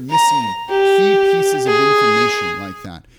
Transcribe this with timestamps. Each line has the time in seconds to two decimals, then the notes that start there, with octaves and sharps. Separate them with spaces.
0.11 A#5
0.69 G4
1.67 G#4